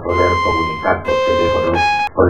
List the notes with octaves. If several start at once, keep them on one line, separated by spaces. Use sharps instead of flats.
C6
C5
G#5